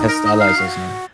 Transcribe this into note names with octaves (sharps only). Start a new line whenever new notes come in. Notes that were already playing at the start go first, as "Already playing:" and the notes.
Already playing: D#4
A#4
D#5
F5
F#4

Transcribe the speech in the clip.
Test allies og sånn.